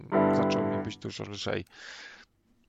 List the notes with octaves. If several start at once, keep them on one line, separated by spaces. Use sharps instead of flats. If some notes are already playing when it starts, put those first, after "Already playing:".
G2 D3 G3 B3 E4